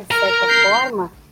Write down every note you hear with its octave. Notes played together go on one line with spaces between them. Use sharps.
A#4 A#5
G6 C7